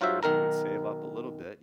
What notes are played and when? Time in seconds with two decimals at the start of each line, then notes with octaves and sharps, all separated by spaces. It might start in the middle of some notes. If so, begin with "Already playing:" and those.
0.01 F#3 F4 F#4 C5 E5
0.23 B1 D#3 A#4 A#5